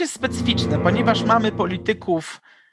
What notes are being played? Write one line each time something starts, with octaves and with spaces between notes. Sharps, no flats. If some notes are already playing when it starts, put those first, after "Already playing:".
A1 F2 A#2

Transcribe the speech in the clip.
jest specyficzne, ponieważ mamy polityków,